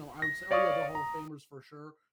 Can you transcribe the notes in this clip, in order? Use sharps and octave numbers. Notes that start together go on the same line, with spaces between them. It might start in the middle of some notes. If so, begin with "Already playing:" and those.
A#6
C#5 D5 F5 C#6 D#6
A#5